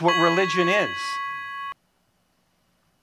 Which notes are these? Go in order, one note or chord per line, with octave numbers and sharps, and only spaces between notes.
C#6 G#6 B6 F#7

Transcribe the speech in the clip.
what religion is.